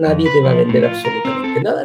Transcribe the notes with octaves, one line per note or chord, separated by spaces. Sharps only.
F2
B4
F3
A2
F4
A#4
C4
A4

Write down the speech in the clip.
Nadie te va a vender absolutamente nada.